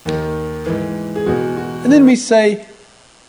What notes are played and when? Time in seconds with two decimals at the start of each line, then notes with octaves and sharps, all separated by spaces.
0.05 D#2 D#3
0.66 G#2 E3
1.16 G#4
1.26 E2 B2 F#4
1.57 F#4
1.89 D#3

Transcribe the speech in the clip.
And then we say,